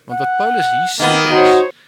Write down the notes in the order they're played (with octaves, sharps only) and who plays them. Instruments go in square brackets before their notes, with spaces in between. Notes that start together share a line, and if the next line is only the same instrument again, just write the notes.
[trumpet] F#5
[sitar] D#3 B3 [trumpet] A#3
[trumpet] D#4 [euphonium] F#4 [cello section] C5 C#5